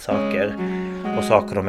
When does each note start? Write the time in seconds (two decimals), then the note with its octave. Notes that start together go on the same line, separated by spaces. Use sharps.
0.11 G#3 C#4
0.58 F#3
1.04 G#3 F#4